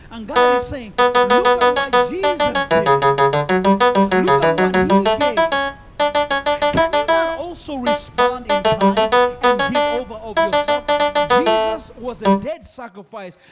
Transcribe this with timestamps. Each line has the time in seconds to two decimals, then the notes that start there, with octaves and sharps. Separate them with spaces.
0.36 B3
0.99 B3
1.15 B3
1.30 B3
1.45 B3
1.61 B3
1.76 C#4
1.93 B3
2.24 D4
2.40 D4
2.55 C#4
2.71 E3
2.86 C#3
3.02 C#3
3.18 C#3
3.33 D3
3.49 F#3
3.65 G3
3.81 B3
3.95 G3
4.12 F#3
4.28 C#3
4.43 E3
4.58 F#3
4.74 F#3
4.90 G3
5.06 A3
5.21 D4
5.37 E4
5.52 C#4
6.00 D4
6.15 D4
6.31 C#4
6.46 D4
6.62 D4
6.77 E4
6.93 D4
7.09 E4
7.87 D4
8.18 B3
8.50 D4
8.65 A3
8.81 G3
8.97 A3
9.12 B3
9.44 B3
9.59 C#4
9.75 D4
10.37 E4
10.53 D4
10.68 D4
10.89 D4
11.00 D4
11.16 D4
11.30 B3
11.46 A3
12.25 G3